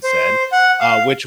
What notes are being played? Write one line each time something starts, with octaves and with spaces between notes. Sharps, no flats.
C5
F#5
F5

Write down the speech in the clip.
said, uh, which